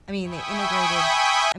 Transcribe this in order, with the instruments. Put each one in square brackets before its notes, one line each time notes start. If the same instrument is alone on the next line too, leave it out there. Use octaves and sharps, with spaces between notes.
[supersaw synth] E5 G5 G#5 B5 C#6 D#6